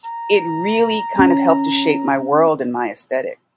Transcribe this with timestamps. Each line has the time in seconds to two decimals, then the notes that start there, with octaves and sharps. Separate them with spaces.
0.05 A#5
1.19 C#4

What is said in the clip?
it really kind of helped to shape my world and my aesthetic.